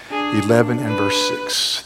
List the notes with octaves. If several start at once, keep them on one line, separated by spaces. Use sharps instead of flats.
D4 G#4
D4
B4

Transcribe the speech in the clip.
11 and verse 6.